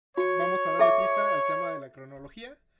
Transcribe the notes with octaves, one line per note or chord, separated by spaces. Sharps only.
F#4 C#5
A4 E5 D6